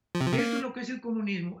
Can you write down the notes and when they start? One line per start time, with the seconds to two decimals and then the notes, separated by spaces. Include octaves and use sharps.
0.15 F3
0.21 C3
0.27 F3
0.33 C3
0.39 A#3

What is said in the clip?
Esto es lo que es el comunismo.